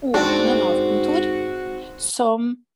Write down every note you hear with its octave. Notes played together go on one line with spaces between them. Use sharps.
G#2 C4 D4 F#4